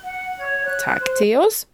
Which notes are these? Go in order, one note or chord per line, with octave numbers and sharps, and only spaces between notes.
F#5
C#5
F#6
C5